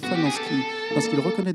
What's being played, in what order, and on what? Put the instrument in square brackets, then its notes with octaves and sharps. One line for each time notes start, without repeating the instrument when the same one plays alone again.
[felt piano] B3 [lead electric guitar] F#4
[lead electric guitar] G4
G#4
A4
A4
[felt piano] A#3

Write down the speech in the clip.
fois dans ce qu'il reconnaît